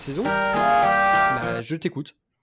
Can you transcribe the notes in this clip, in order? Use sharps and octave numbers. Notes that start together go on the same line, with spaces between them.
G3 A#4
A#3 F4 G#4
G3 G4
A#3 F4
F3